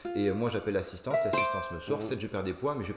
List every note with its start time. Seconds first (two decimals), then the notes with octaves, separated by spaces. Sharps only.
0.05 F4
1.10 A#4 E5
1.33 C5 D6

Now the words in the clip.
Et moi j'appelle l'assistance, l'assistance me sort, certes je perds des points, mais je vais